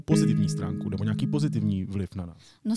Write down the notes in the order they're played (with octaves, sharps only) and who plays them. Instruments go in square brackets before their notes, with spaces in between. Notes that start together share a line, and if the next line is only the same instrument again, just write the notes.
[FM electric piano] D#3 G#3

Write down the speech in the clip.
pozitivní stránku nebo nějaký pozitivní vliv na nás. No